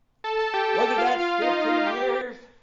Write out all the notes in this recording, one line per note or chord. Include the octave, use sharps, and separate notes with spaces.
A4 A5
A4 A5
G4 G5
G4 G5
F4 F5
F4 F5
D#4 D#5
F4
G4